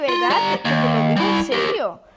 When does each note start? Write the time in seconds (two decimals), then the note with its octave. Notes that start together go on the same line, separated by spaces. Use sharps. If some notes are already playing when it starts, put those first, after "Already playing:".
0.08 F4
0.30 G3 A#5
0.65 D#2
1.16 G3 E4
1.52 G4 A#4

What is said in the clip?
verdad, que te lo digo en serio.